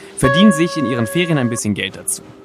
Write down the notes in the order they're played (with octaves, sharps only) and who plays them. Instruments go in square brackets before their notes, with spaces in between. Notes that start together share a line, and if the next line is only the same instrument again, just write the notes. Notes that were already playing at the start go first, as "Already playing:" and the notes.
[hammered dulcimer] C#5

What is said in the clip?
verdienen sich in ihren Ferien ein bisschen Geld dazu.